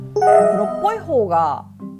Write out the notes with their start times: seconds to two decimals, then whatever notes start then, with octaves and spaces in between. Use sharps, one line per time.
0.16 G#4
0.22 F#5
0.27 D#5
0.32 E5
0.38 D#5